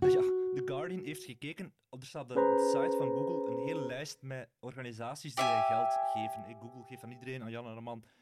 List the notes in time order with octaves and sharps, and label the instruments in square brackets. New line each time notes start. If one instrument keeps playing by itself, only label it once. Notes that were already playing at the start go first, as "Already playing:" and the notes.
[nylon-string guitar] F#4
[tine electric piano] C#4 G#4 B4 C5 A#5
[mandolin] G4 E5 G#5